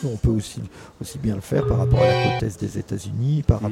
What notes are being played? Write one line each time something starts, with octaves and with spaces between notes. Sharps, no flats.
B2 G#4
F#4 B4 C5 G5